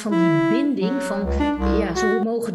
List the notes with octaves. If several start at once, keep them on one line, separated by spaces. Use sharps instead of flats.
E4
F#3
C#2
D4
C2
F#4